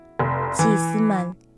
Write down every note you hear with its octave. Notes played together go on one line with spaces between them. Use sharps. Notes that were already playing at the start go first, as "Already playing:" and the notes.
F1
E3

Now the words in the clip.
祭司们